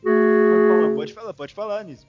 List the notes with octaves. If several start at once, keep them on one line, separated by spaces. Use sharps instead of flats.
A3 F#4 G#4